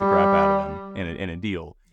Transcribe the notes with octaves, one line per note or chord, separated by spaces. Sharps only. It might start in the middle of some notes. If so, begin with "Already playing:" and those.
Already playing: G3